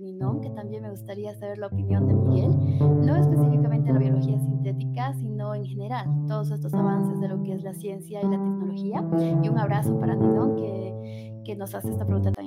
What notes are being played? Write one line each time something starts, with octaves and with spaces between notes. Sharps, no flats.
C3
A2
G2
G2
C3
A2
C3
D3
D3
D3
C3
D3
C3
D3
G3
E3
G3
E3
E3
D3
C3
A2
A2
A2
A2
A2
A2
G2
G2